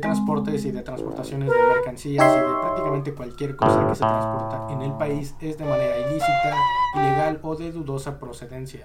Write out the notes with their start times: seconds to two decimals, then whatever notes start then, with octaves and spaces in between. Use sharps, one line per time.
0.03 G#3 C4
0.95 A1
1.48 A#4 B4
2.18 D#4 G4 C#5 E5 C6
3.62 G1 A2
4.02 A2
5.65 D5
6.21 F5
6.55 B5
6.94 G4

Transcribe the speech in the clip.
transportes y de transportaciones de mercancías y de prácticamente cualquier cosa que se transporta en el país es de manera ilícita, ilegal o de dudosa procedencia.